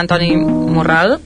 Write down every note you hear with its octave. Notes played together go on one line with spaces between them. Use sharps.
E3
D#4
B3
E3